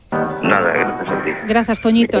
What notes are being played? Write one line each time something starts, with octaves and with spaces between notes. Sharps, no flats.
D#2 D#3 G3 B3
A1 G2 F#3 A3
B2 A3 D#4 F#4
G2 D#3 G3 C4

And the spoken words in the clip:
Nada, grazas a ti. Grazas, Toñito.